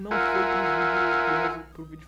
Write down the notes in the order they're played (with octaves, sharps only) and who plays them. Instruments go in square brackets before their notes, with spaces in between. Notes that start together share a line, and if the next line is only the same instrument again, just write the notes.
[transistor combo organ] F4 A#4 E5 F#5 G#5